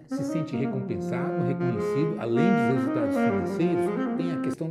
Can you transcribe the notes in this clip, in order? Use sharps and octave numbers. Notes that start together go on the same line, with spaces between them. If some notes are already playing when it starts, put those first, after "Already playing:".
C4
C#4
D#4
A#3
A#3
G3
F3
F3
G#3
A#3
C4
D#4
C#4
A#3
G3
F3
G3
F3
F3
G#3
C4
A#3
C4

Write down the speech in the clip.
se sente recompensado, reconhecido, além dos resultados financeiros, tem a questão